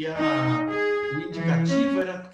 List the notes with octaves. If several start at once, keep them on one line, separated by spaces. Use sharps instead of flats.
D#4
G#4
E3
C#4